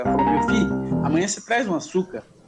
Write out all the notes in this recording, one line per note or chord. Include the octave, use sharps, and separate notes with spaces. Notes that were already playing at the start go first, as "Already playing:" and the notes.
C2 F5
A#5
A#3 G#5
A#5
C2 F6
C2
E1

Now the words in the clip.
Ela falou: meu filho, amanhã você traz um açúcar,